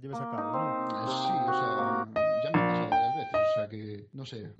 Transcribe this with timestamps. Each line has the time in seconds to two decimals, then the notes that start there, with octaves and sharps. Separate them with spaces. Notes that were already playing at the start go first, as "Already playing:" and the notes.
0.13 A#3
0.38 D#4
0.53 C4
1.07 C3
1.24 G5
1.48 F#4
1.78 A#3
2.16 D#5
2.54 A#1
2.92 G5
3.34 D#5